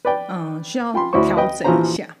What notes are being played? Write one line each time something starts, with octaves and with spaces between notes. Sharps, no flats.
B4 D5 G5
F4 G5 B5 C6
D2 E4 F#4 C5 C#6
B4 D#5 G5
A#1 E3 F3 F#4 C5 A#5